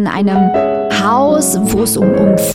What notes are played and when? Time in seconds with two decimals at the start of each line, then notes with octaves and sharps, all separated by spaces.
0.17 G#3
0.35 F#5
0.54 C#4 G#4 C#5 E5
0.92 G#2
1.28 F#3 C#4
1.64 A2
2.01 E3 G#3 C4 C5
2.14 C#5
2.26 D#5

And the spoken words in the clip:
in einem Haus, wo es um, um